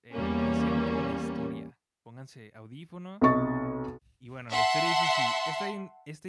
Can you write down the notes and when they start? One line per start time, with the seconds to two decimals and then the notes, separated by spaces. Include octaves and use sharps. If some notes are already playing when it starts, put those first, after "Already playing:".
0.13 E2 G3 A#3 C#4
3.21 B1 C3 D#5 C#6 A6
4.50 E5 F#5 A5 C6